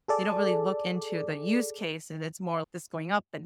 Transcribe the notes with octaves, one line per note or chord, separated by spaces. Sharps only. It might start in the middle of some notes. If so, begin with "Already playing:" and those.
G#4 A4 D5